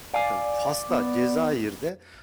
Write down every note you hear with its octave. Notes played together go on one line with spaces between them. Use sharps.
D5 F5 G#5
B3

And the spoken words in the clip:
Bakın Fas'ta, Cezayir'de